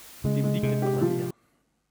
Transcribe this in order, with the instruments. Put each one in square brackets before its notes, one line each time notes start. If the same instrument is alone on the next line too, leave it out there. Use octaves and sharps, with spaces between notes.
[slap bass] C#3 [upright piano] G#3
[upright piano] G#3
[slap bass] C3 [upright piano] G#3
[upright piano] G4
F3